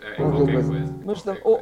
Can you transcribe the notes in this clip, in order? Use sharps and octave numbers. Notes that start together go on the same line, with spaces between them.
D#2 C#3 F#3 G#4